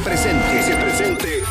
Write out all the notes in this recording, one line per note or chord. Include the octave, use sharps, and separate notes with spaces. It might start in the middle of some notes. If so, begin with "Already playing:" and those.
G2 C3 D#3 B3 F5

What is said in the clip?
presente. Dice presente